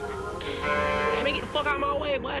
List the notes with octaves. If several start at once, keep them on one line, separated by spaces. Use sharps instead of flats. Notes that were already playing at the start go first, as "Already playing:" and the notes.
D3 G3 C5